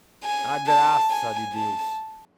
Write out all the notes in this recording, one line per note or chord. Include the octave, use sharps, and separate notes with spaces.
G#5
A5
G#5
A5